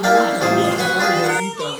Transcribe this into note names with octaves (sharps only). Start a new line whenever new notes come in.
A#3 E4 A#4 D5 F5 G5
A1 C3 F4 G#4 C5
F#4 B4 F#5 G#5 B5
D4 F4 G4 G#4 B4
F#5